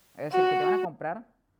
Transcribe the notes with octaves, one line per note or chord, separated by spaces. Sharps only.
F#4